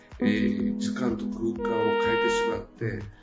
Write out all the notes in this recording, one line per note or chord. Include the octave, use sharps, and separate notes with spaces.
G#3 B3
A#4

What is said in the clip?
えー、時間と空間を変えてしまって、うん、